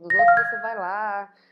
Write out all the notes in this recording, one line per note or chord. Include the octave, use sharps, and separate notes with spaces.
A#6
F5
F6
G#6